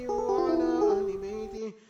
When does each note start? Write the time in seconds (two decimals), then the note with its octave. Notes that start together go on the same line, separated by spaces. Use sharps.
0.09 G#4
0.18 A4
0.29 G4
0.38 F4
0.49 E4
0.81 G#4
0.90 G4